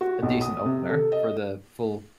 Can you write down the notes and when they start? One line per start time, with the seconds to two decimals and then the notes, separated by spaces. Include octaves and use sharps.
0.01 F#4
0.22 B1
0.41 D#6
0.65 C3
0.89 A4
1.12 D#5